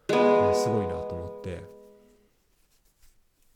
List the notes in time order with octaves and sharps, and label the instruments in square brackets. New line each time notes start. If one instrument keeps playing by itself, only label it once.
[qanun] G#3 B3